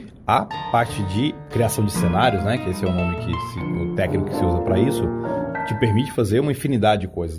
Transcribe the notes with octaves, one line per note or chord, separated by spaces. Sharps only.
D#3 F3 A5 A#5
D3 D#4
D3 D#4
A#1 F3 A#3 B4 G#5
F5
G#2
D#4
G2
E5
A4
A#2
C6
F2 D3 C#7
G#1 D3 G3 G#3
A#3 C4 D4 F4 A4
D#2 A#2 G3
A1 D#3 D4 C#5 A#5 F6
A5 G6 B6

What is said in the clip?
a parte de criação de cenários, né? Que esse é o nome que se, o técnico que se usa para isso, te permite fazer uma infinidade de coisas.